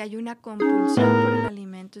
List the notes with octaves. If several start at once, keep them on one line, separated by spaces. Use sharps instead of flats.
C#4 D#4 G#4
A2 B3 A#4 B4